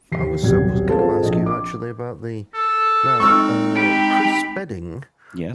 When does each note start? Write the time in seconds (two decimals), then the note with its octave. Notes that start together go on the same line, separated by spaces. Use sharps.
0.12 D#2 C7
0.42 D#1 B1 C3 G4 G#6
0.89 C4 F4 G#4 A4 C5 A5
1.23 A#1 D#5
1.46 D6
2.54 A4
3.20 G#3 C4 D#4 C#6 E6 F6
3.77 G4 B5